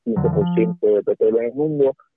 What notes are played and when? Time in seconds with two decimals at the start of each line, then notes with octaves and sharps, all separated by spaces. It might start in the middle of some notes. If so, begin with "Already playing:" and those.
0.16 F2 D3 F#3
0.25 F3
0.33 E3
0.41 F3